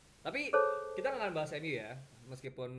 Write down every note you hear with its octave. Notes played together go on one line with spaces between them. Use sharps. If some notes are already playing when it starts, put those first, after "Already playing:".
G#4 A4 C5 C#5 A5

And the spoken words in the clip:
Tapi kita nggak akan bahas MU ya, meskipun